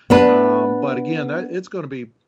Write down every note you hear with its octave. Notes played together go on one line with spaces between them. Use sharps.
B3 D4 B4